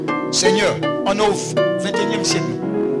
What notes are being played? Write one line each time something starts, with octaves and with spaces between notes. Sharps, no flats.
D4 C5
A4
D4 D5
A4
F4 D5
A#4
F4 C5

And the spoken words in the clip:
Seigneur, on est au 21e siècle.